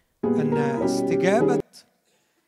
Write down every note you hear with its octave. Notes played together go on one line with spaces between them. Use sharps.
A#2 G3 B3 G#4
A#4
E4
B2 G3 C#4 G4
G4
D#3 G3 C#4 G#4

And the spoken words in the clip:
أن استجابة